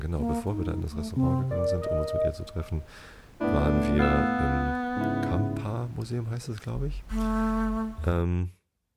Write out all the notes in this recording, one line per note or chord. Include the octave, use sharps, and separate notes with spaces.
A#3
D#4
A3
C3 C4
A#4 D5
D#5
A2 B3 D4 E4
B3 F5 E6
G#2 C#3 E4
F1
F1 A3
D#2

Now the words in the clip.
genau, bevor wir da in das Restaurant gegangen sind, um uns mit ihr zu treffen, waren wir im Kampa-Museum, heißt es, glaube ich. Ähm,